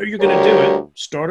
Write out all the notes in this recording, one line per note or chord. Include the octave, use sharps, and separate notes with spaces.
D2 G3 G4 A#4 C#5